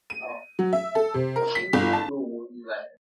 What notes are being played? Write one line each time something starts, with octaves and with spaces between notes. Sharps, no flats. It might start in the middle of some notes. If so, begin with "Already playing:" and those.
D#7
F#3
E5
A4
C3
A#4
B6
G1
A5